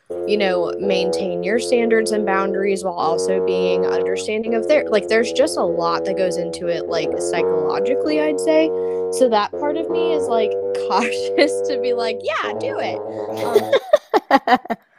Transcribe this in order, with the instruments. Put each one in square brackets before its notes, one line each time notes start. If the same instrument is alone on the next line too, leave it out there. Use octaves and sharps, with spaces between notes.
[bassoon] F2
E2
F2
F2
F#2
F2
E2
F2
F2
E2
F2
E2
F2
E2
F2
E2
F2
F#2
G2
F2
F#2
F2
F2
F#2
F#2
G2
G2
G#2
A2
G#2
A2
G#2
A2
G#2
A2
G#2
A2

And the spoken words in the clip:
you know maintain your standards and boundaries while also being understanding of their like there's just a lot that goes into it like psychologically i'd say so that part of me is like cautious to be like, yeah, do it. Um,